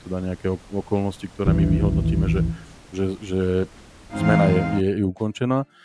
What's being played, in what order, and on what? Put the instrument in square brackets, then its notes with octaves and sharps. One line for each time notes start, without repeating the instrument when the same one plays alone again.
[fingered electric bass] A1 D#2 E3
[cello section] E2 G#2 E3 C4 D#4 F5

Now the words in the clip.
teda nejaké okolnosti, ktoré my vyhodnotíme, že, že, že zmena je, je, je ukončená,